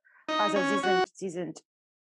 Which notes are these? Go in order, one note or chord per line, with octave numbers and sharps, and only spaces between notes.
D#4
C#4
F#4